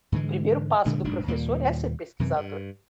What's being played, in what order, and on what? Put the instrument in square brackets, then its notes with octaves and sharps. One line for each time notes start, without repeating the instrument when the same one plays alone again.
[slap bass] G#2 D3 E3 G#3
G2 A#2 D3 G#3
F1 G#2 B2 D4
D#2 A#2 G3 A#3
F#2 C3 E3
G2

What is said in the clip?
O primeiro passo do professor é ser pesquisador.